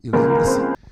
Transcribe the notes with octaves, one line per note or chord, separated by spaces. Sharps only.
C#2 C#3 F3 A#3 A#4
A#3 A#4
C4 C5